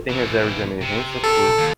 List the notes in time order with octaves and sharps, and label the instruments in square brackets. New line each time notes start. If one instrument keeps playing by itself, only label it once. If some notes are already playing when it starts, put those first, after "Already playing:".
[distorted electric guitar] B2 E3
C3
[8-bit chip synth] A4
[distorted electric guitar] D#2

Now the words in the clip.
tenho reserva de emergência por